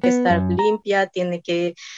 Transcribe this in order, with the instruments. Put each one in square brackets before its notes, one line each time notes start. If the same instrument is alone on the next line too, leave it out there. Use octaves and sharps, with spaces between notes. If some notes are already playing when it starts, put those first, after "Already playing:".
[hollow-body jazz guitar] B3
F#2
A#5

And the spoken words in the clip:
que estar limpia, tiene que